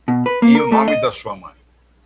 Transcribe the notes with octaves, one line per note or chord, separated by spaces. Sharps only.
B2
B4
A#3
A#4
A3
D#5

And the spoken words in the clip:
e o nome da sua mãe.